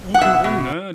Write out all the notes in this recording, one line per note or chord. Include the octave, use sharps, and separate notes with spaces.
F#5
B2 E5
B2